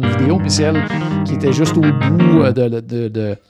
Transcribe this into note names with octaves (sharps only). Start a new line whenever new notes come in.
G2 G3 A#3
D#3
G2
D#3
D#3 A#3
G#3
G3 A#3
D#3
F3
G2 G3
D#3
D#3 G3
G#2 F3 G#3
D#3 G3 A#3
G#2 C4 D#4
D#3 A#3 C#4
G#2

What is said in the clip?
le vidéo, mais celle qui était juste au bout euh, de,